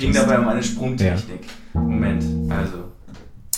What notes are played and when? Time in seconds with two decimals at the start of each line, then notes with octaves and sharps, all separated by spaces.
0.06 G#3 A#3
1.75 D#2 E3 A#3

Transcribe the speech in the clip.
ging dabei um eine Sprungtechnik. Moment, also.